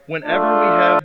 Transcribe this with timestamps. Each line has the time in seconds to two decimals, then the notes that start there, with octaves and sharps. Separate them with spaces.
0.24 A3 D4 F4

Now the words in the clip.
whenever we have